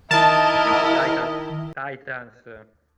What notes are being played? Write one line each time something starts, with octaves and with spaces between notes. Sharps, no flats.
D#3 E4 A#4 D#5 A5